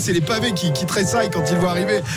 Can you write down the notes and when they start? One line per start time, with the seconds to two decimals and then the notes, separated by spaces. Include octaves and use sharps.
0.20 C3 F#3 A3 C5
0.57 C3 F#3 A3
0.92 C3 F#3 A3 A4
1.16 C5
1.28 C3 F#3 A3 A4
1.52 C#5
1.63 C3 D#3 G#3 C5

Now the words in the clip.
C'est les pavés qui, qui tressaillent quand ils le voient arriver.